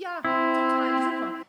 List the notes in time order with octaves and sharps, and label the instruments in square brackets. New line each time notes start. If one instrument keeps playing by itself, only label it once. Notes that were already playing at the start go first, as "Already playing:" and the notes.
[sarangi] C4 [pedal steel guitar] E4